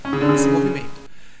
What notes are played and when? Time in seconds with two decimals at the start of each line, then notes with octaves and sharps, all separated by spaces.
0.05 C#4
0.13 C#3
0.21 D3
0.29 C#3